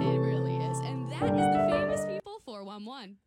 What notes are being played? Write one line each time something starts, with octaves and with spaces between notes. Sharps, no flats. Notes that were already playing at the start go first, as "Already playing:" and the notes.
Already playing: C3 E3 A3 C#4 A5
D3 G3 A#3 D4 G5
F#5
E5
D5
D#5